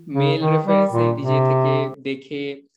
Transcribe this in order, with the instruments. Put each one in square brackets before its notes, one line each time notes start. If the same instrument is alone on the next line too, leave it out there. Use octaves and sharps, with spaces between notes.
[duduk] C#3
D#3
G3
A#2
C3